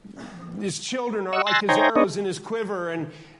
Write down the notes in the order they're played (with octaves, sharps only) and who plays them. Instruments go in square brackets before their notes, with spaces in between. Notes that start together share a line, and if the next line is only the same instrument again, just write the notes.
[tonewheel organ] D#5 F#5 C#6 E6
G#5 C6 E6 F#6 A6 A#6
D#4 C5 C#5 G5 G#5 A#5
B3 D4 D#4 C#5 D#5